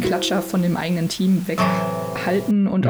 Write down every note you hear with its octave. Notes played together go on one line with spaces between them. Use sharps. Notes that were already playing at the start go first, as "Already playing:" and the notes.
E4 F#4 C5
A2 C3 E3 F#3 C#6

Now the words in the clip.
die Klatscher von dem eigenen Team weghalten und Mhm.